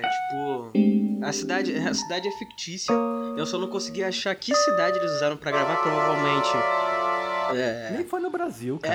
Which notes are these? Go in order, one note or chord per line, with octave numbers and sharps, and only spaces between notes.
F#5
G#3 A3 C4 D4 G4
A5 A#5
A#3 C#5 D#6
D5 D#6
F#3 F4 A4 D5 E5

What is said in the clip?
É tipo. A cidade, a cidade é fictícia. Eu só não consegui achar que cidade eles usaram pra gravar. Provavelmente. Nem foi no Brasil, cara.